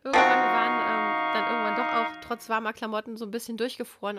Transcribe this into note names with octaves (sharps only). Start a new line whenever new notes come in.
F3 C4 D#4 F#4 F5 C#6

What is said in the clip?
Irgendwann, wir waren ähm, dann irgendwann doch auch trotz warmer Klamotten so ein bisschen durchgefroren